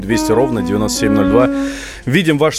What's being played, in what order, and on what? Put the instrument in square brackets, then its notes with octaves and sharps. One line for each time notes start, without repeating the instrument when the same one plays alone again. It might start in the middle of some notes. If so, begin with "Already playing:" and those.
[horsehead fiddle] D#4
B3
C#4